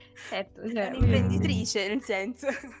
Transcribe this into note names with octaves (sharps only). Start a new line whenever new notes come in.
F#2 A#2